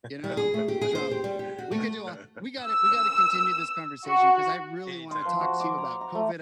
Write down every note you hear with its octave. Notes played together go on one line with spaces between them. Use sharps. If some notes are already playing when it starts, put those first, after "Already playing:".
G3
G#4
A3
G4
G#4
C5
G4
G3
G4
F#4
A3
E6
F#4
C6
F3
F#4
D6
A#5
A#5
A3